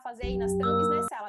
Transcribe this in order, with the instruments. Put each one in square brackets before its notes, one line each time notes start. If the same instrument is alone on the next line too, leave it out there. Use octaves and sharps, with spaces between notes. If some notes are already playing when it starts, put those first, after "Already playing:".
[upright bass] F#2 [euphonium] G4
[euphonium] A#3 [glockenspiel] E6